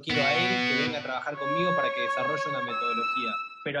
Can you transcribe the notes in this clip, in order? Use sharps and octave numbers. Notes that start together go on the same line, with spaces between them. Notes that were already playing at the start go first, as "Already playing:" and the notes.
B3 F#4
C#5
E6